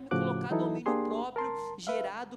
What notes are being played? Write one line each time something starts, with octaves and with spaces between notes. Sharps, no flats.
A2 C#3 F3 F#4 D6 F#6
E3 F#3 D#4 E4 A4
A#3 D4 G4 G#4 C6
A#4 A5 C6
B4 E5 F5